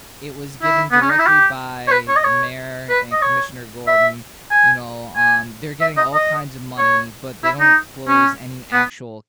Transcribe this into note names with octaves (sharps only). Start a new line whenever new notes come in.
E4
B3
C#4
D#4
E4
G4
C#5
B4
C#5
D#5
C#5
B4
D#5
C#5
E5
G#5
G#5
E5
D#5
D#5
C#5
E4
D#4
C#4
B3